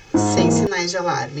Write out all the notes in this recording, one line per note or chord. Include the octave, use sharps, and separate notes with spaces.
G#2
E3 A#3